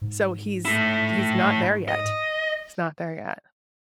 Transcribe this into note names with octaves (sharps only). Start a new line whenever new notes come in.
G#2
A3 E4
D#5